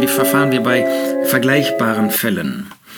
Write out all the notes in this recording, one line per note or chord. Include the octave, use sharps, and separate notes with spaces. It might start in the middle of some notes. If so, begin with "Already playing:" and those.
Already playing: C#4 G4 C#5
E5
C#4 F4 C5 E5
C#5
E4 G#4 C#5 E5
G5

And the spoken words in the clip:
Wie verfahren wir bei vergleichbaren Fällen?